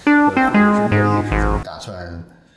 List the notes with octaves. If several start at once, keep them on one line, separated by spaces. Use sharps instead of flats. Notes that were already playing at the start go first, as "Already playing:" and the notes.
D4
C4
G#3
G#2
G#1